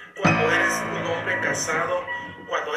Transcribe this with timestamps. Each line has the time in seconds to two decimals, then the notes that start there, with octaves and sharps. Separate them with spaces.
0.25 A1 D#7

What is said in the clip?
cuando eres un hombre casado, cuando